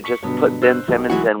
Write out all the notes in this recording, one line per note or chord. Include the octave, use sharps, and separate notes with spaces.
C#6 B6 C#7
G2 B2 D3 F#3 B3
C5 E6 F#6
B1 G4 A#4
E3 F#3 G#3 E4 F#4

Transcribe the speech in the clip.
just put Ben Simmons in